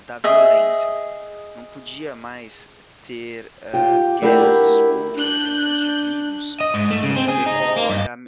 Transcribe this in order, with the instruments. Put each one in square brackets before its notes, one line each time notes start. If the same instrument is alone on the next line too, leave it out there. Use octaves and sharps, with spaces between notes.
[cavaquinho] G#4 D#5 E5
[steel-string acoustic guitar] F4 G4
A3 D4 E4 F#4 G4 A#4
[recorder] D4 [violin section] F#6 G6
[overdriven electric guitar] D#5
G#2
A3
C#3
C4
G#4
D#4
A#3
G2